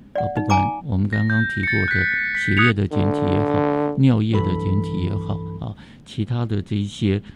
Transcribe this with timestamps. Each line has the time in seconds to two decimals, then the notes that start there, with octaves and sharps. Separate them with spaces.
0.15 D5 F#5
0.37 D#4
0.50 G#5 A#5 D6
1.13 A#6
1.30 G6
1.63 A6 C#7
1.88 F#6 B6
2.35 B6
2.57 D#6 F#6 G#6 C#7 F7
2.92 D3
4.32 B1 G2 E3 A4 B5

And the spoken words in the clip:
啊，不管我们刚刚提过的血液的简体也好，尿液的简体也好啊，其他的这一些